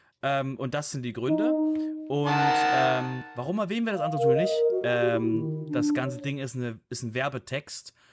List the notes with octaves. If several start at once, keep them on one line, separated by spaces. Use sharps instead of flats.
D#4
D#3 F#5 A5
F5
A#4
D#5
A#4
F#4
G4
F#4
E4
D#3
D4
C#5